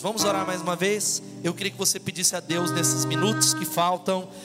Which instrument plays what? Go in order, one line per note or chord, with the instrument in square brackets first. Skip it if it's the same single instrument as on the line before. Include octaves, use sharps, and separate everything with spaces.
[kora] D#3 E4
[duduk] C3 [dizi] D#4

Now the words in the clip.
Vamos orar mais uma vez? Eu queria que você pedisse a Deus nesses minutos que faltam,